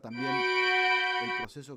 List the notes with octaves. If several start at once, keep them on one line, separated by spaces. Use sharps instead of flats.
F#4 B5 G6 D7